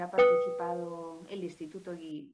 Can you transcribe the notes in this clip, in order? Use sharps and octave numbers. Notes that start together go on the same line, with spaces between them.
B4 G5 D#6